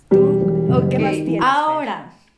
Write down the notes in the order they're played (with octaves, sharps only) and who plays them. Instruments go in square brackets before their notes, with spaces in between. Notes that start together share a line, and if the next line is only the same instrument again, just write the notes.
[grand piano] E1 [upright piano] G3
[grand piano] E1
F#1
D#3
E3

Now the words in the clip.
¿Tú qué más tienes? Fer? Ahora,